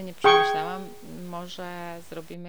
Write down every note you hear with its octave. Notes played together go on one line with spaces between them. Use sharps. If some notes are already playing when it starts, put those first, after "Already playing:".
G#4 G5 C#6